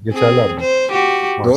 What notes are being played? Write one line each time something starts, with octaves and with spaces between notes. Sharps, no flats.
C4 G#4
C5
F#4 G4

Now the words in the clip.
Geçerli argüman. Maalesef.